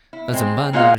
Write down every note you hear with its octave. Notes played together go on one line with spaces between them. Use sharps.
E4
G#3 C4
A#2 G#3 F4 D#5 F5 F#5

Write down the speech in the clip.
那怎么办呢？